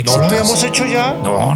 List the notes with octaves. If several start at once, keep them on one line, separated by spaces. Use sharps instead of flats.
D#2 D#5
A3
E3
C#3
D#2
A3